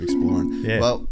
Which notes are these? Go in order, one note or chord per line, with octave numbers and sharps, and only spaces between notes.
F4
C#4
B3
A#3
C#4